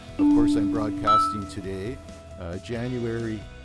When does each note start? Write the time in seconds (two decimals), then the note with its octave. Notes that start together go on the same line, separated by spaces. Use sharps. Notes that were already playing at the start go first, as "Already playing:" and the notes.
0.19 D4
1.07 E6